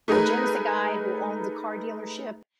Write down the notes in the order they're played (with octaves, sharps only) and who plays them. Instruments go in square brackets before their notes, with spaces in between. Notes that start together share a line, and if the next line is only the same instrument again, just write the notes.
[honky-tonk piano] A3 D#4 G#4 A#4 B4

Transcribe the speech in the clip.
You know, Jim's the guy who owned the car dealership